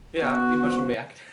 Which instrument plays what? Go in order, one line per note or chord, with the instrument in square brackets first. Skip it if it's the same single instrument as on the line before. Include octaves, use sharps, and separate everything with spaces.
[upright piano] B3 [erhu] F#4
[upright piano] F3